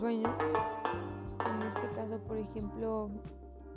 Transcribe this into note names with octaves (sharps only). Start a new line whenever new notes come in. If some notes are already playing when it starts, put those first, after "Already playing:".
E3
D#3
A3
F3
G3
F#3
G3
G#3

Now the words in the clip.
dueños. En este caso, por ejemplo,